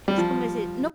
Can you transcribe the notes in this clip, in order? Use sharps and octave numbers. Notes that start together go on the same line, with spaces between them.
G3
F3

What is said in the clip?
es como decir, no